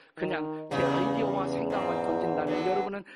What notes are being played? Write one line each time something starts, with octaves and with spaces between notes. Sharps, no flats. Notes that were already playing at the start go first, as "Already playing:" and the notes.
D#3
E2 G2 C#3
G#2 C4
D3 F#3 B3